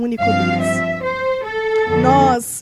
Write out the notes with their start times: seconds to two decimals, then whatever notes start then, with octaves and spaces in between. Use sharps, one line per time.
0.20 G2 F3 C4 F5
0.62 E5
1.03 C5
1.45 A4
1.86 F2 D3 F3 B3